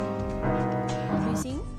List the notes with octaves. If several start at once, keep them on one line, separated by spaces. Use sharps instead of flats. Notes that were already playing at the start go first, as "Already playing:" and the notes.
Already playing: G#2 G3 C4 D#4
C2 B2 B3 D#4
G#1 G2 D#3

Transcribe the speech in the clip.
旅行